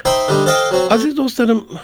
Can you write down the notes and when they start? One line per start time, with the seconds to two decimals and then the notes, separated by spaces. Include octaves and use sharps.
0.05 D#4 C5 E5 G5 B5 C6
0.28 D3 G3 D#4
0.46 A4 C5 D#5 F5 G5
0.71 F#3 C4
0.90 A3